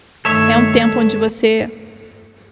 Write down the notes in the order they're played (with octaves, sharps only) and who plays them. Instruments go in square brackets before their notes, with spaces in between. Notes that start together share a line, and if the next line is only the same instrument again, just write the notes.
[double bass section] G2 D#3 A3 [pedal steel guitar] A4 C#5 E5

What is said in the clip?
é um tempo onde você